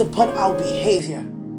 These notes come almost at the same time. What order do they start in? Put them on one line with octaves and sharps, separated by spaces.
F4 C#5 D4 C5 G#4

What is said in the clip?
upon our behavior.